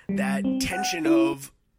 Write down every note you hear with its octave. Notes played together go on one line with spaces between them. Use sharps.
G3
C4
F#5
E4